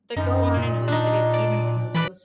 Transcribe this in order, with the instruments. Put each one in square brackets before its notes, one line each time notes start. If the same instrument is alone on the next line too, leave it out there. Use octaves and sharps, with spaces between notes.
[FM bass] F#2 [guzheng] D#4
[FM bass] A#2
[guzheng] D4 D#4
D5
[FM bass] E3 [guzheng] B4 D5 B5